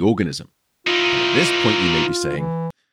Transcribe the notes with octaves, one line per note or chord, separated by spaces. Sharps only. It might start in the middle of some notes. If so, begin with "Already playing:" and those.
E3 D#4 F4
E3